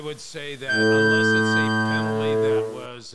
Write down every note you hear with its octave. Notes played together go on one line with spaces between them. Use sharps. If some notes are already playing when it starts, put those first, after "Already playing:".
A2 G6